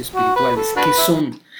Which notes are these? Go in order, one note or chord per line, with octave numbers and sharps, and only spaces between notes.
F#4
B4
A4
D4 F#4 B4
E5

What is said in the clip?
espirituales. ¿Qué son?